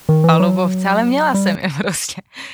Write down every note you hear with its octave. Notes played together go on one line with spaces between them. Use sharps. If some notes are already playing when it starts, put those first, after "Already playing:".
D#3
E3
F#3
G3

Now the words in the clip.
palubovce, ale měla jsem je prostě.